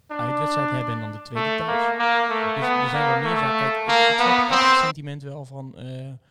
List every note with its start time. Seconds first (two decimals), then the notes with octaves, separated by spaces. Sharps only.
0.11 D4
1.36 A3
1.68 A#3
1.98 A#3
2.30 A3
2.62 B3
2.93 A#3
3.25 A3
3.88 A#3
4.19 B3
4.50 C4